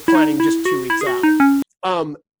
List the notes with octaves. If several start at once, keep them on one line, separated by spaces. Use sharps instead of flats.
E4
D#4
E4
F#4
E4
G#4
F#4
D#4
C#4